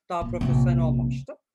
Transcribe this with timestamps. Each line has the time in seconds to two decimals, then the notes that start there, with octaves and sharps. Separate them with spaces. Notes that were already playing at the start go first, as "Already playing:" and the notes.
0.21 A#2
0.41 A#1 C3